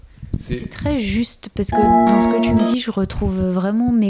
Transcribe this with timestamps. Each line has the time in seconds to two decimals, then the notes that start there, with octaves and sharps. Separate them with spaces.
1.72 A#3 F4 E5 G#5
2.06 D#4 A#4 C#5
2.57 E4 D#5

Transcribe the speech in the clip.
c'est très juste parce que dans ce que tu me dis, je retrouve vraiment mes